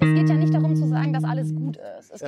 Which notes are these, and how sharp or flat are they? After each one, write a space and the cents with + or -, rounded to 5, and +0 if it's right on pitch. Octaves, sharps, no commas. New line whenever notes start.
D#3 +0